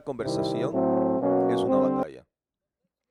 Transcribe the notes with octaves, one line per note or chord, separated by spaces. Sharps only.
C3 D#3 G3 C4 E4
A2 F#3 A3 C4
B2 F#3 A#3 C#4 F#4
D3 G3 C4